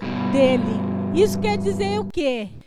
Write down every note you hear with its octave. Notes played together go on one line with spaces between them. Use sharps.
G2 B2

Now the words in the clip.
dele. Isso quer dizer o quê?